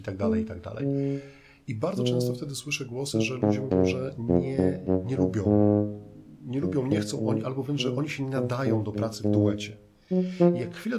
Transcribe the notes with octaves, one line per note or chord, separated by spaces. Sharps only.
A3
C#3
B2
A2
G#2
F#2
F2
F#2
F#2
F#2
G#2
F#2
G#2
A2
B2
B2
A2
G#2
G#2
F#3
F3